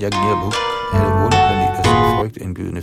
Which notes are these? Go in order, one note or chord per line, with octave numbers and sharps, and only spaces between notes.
D#4 F4
A#4 B4 D5 F5
F#1 G2 A3
F#4 A4 F#5
G#1 A#2 A#3 F4 F#4 G#4 B4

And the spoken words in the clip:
Yajnabhuk, alle onde planeters frygtindgydende